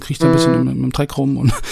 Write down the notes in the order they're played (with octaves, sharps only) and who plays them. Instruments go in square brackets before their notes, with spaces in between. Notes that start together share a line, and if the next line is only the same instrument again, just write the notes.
[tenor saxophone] E3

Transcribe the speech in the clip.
kriege da ein bisschen im, im Dreck rum und